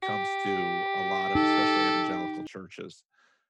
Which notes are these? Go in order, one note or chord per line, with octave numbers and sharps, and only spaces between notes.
G4
D#4 A4